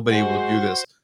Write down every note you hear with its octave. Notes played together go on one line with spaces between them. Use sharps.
G#3 F#4 C5 F#5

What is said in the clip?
been able to do this,